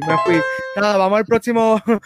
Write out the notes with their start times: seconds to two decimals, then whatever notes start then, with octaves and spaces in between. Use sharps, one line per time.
0.02 G#5
0.10 C6
0.18 E5
0.26 A4
0.34 C5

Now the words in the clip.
me fui. Nada, vamos al próximo